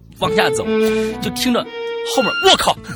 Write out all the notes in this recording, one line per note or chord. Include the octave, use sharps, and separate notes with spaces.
A4
A3
B3
A#4
F6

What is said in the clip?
往下走，就听着后面我靠